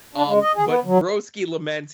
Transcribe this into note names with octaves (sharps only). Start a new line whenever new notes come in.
D4
G#3
D#5
G#4
B3
F#3